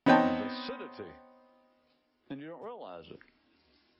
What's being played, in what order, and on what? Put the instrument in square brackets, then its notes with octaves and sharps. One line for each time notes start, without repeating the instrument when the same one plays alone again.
[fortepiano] B3 C4 D#4 C#5 G5 A5